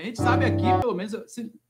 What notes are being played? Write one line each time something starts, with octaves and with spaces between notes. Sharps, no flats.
G2 E3 F#3 A3
F#3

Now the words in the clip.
A gente sabe aqui, pelo menos, se,